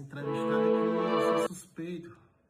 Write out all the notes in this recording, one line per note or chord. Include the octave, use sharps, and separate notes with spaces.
E3 A3 E4 B4
D5